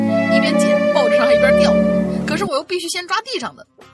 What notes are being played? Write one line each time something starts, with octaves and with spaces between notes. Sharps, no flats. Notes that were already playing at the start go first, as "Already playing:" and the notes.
Already playing: A2 F#3 C#4
E5
D5
D2 C#3 F#3